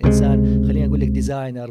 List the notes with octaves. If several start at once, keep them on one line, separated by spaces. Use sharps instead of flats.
C#2 C3 G3 G#3